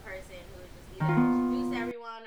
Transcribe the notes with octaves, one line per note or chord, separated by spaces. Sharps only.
D#3
F4
B3